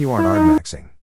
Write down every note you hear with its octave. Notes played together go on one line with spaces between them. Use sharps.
E4
D#4